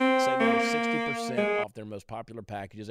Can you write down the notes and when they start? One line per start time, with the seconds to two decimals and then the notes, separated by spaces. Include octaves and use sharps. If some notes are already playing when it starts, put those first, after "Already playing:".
Already playing: C4
0.40 A#3
1.38 G#3